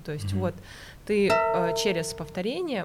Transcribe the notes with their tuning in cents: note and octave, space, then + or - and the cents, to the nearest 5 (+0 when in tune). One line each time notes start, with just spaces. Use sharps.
A#4 -40 E5 +0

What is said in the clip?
То есть mm-hmm. вот ты э, через повторение